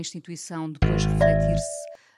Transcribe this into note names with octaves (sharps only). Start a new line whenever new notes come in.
G#1
D5 E5